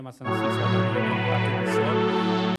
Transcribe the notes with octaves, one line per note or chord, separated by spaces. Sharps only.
A2 F#3 C#5
B4
A2 F#3 A4